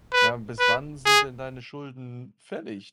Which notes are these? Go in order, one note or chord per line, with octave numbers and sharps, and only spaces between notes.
B4
B4
G#4